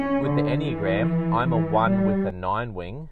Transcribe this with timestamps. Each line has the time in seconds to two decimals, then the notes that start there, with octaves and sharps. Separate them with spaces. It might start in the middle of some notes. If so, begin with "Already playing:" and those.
Already playing: C#4
0.24 D3
0.64 E3
1.44 E3
1.85 G3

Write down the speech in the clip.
with the Enneagram, I'm a one with a nine wing.